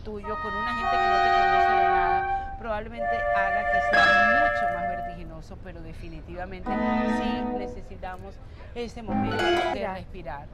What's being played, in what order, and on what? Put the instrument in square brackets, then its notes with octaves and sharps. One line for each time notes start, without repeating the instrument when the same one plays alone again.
[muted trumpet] D#5 [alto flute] A#5
[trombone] F#4 [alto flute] F5 [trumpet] G5
[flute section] D5 F5
[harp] E6 G#6
[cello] A3 D#4 [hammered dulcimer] B3
[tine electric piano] G#2 C4 G5
A4 F#6
[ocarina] F4 [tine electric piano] F5 G#5 [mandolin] F#5
[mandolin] E4 [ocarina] F#5